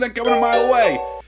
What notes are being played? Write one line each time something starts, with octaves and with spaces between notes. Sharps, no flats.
A#4 D#5 G5
G4 B4 D5
C#5 F#5 A5 C#6